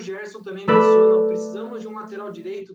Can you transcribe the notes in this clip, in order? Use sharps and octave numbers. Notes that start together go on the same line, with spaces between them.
A3 A4 B4 D5